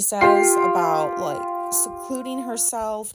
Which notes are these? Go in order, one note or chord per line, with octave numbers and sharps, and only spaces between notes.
F4 G4 G5 C7